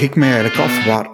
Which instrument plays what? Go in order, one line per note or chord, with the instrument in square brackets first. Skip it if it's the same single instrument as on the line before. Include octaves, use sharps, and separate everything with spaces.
[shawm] D4
F4
[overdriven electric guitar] B2
[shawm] A4
[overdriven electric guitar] F#3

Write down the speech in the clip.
ik mij eigenlijk af, waar,